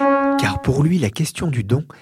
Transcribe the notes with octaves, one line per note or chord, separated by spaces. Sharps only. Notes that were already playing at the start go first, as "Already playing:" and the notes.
Already playing: C#4